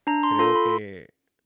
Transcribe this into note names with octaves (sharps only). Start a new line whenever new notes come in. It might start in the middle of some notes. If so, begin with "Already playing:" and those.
D4 A#5
C6
F4 A4 C6
B5